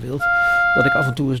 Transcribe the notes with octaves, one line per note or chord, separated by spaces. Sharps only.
F5